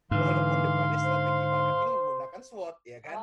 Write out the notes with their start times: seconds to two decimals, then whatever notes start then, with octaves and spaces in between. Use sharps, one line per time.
0.11 G#2 D3 E3 F5 C6
1.05 C5